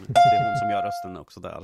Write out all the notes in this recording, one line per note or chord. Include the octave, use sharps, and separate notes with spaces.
F5